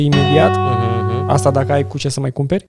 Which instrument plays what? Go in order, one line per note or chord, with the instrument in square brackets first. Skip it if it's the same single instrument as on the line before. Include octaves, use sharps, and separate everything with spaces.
[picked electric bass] G2 G3 [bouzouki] F#4